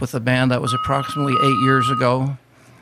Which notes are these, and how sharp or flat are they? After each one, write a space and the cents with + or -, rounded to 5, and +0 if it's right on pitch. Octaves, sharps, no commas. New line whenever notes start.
D#6 +30
D#6 +5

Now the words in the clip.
with the band. That was approximately eight years ago.